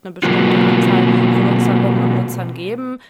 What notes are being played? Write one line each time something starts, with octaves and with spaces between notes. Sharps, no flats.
B2 F#3 A#3 C4 F4 F#4